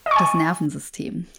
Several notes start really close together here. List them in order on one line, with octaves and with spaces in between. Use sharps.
D#5 C#6 G#5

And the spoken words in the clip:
das Nervensystem.